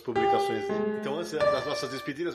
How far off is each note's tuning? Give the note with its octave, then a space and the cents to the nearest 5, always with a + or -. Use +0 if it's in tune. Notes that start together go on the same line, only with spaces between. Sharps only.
G4 +20
G#3 +40
D5 -5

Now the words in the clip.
publicações dele. Então, antes das nossas despedidas,